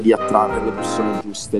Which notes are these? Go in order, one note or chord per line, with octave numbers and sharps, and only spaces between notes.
G2 G3 C4 D#5
A#4
A#2 G#3 C4 D#4 F4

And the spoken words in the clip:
di attrarre le persone giuste,